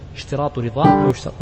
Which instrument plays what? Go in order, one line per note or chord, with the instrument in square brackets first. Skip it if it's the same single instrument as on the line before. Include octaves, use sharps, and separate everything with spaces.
[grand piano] D3 G3 D4 [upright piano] G4